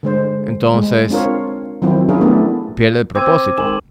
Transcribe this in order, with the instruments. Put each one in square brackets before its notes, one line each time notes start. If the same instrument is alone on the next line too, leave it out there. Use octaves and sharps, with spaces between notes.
[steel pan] D3 G#3 C5
G#3
C4 D4 F4 A#4 C#5
D#3 F3 F#3 C4 E4
C#4 D4 E4 F4 G#4 A#4
A3 B3 D4 E4 G4
[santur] C4 [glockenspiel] D6 G#6 D#7
[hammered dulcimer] D#3 G#3 G#5 [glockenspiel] E7 F#7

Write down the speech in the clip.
Entonces, pierde el propósito.